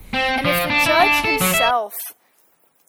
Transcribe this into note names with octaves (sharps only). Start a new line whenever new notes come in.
C4
F3
D4
E4
D4
A4
F#3
E5